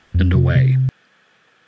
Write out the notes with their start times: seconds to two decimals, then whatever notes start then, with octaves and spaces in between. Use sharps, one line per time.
0.14 F2
0.35 C3
0.55 C3